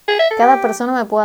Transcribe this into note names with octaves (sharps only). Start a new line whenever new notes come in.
G#4
E5
A4
G4